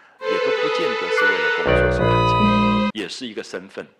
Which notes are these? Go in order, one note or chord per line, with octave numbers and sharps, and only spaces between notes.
A4 B4 C5
G#4
A#4 D6 F#6 C7
B1 D#3 D5
A#1 B5 D#6
G#3 C5